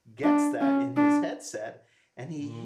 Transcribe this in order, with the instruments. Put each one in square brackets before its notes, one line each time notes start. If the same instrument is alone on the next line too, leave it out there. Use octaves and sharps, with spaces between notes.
[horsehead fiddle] D4
C#4
D4